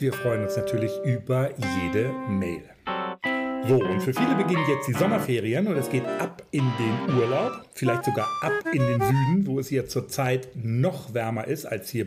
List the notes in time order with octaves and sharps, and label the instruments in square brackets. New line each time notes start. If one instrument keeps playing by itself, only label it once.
[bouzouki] G3
C4
[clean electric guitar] F#3 G3 C4 F#4 A4
C4 E4 B5
F#3 C5
D#3 E3 B3 F4 G#4 B4
C#5 D5 E5 A#5 C6
D2 A2 D3 F3 B3
[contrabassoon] A#2 [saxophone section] D#4 F#4 C#5
[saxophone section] G3 D4 E5
[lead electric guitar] C#2 B5 [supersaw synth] G3 A#3 [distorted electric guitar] C4 E4
[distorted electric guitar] A#2 [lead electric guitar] G4 C#5 [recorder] D6 [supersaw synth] E6
[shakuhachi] F4
G#5
D6
G#4
E4
C#5
G4
A#5